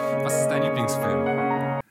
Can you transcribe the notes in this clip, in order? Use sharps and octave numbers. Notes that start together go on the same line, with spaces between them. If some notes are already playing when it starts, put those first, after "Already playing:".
Already playing: C#3 A#3 C#4 C#5 D#5
C#3
A#3 D#5
C#3
C#5
C#4
G#4
C#3
A#3 G#4
C#3
F#5
C#4
A#5
C#3